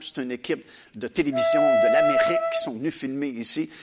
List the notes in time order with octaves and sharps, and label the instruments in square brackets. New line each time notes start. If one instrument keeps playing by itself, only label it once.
[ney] E5